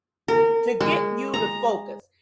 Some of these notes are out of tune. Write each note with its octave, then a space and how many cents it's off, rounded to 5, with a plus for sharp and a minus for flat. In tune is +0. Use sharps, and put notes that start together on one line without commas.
A#4 -30
G#3 -25
A#5 +5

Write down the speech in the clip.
to get you to focus.